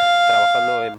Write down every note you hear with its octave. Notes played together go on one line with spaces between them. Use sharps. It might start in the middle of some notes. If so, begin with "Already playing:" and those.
Already playing: F5